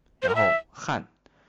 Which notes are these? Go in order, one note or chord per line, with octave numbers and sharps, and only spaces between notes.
C5
A#4
E5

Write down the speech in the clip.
然后汗